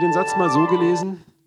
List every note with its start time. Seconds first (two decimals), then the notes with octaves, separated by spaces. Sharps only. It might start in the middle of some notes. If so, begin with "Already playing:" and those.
Already playing: A5
0.10 D3
0.27 G3
0.44 G3 D6
0.55 C6
0.61 G3
0.67 B5
0.78 D3 A5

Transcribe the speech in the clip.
den Satz mal so gelesen?